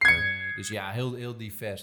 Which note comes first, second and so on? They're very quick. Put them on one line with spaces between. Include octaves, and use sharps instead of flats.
C7 G#6 C#7